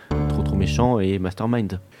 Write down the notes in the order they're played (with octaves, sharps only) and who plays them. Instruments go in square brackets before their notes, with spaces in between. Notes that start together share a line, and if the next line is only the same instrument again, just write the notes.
[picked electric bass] D2 D3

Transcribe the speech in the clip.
trop trop méchant et mastermind.